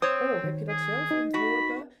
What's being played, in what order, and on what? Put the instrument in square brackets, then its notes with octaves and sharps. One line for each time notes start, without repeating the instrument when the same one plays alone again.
[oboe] C4 [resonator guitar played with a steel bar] C5 C#5 [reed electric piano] D#6
[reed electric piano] D#3
[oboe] G#4
[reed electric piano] D#4
[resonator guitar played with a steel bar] F#4 [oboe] B5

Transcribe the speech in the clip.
Oh, heb je dat zelf ontworpen?